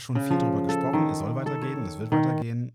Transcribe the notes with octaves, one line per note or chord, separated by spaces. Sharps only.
C#3
F3
A4
D#3
A4
C#5
D#3